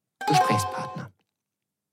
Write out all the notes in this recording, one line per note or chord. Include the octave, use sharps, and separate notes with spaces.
G5
G#4
F#4
C5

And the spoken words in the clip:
Gesprächspartner.